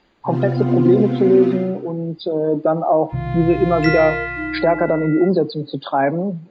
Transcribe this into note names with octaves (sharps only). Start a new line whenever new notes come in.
C3 B3 C4 F4
B1 C3 D#3 F4
A#4 F6 B6 E7
D#4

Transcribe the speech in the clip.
komplexe Probleme zu lösen und äh, dann auch diese immer wieder stärker dann in die Umsetzung zu treiben.